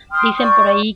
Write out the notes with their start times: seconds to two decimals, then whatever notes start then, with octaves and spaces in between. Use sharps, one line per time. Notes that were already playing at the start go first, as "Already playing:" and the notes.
0.12 G5 C6 D#6 F6
0.38 D5 C#6 G6